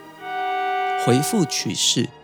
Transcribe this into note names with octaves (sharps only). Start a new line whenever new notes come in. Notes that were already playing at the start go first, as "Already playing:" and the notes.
G4 F#5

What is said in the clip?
回复曲式，